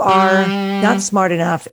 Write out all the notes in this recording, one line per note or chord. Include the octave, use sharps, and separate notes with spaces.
G3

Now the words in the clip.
are not smart enough